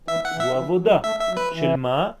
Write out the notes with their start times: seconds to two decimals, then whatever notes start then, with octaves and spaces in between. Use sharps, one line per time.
0.08 E3 E5
0.25 F#5
0.32 E3
0.40 E5
0.56 E3
0.80 F#3
1.04 A3 E5
1.20 E5
1.29 F#3
1.37 B4
1.52 E3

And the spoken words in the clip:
זו עבודה, של מה?